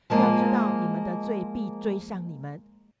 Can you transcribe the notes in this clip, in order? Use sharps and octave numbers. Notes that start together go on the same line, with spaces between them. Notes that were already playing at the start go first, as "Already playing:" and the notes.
F3 G#3 A#3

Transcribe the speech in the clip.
要知道，你们的罪必追上你们。